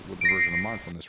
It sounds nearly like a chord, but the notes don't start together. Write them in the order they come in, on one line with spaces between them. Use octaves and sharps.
D7 A#6 C7